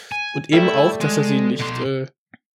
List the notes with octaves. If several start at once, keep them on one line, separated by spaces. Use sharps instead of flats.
G#5
G3 A3 E4
G#3 C6
B2 C6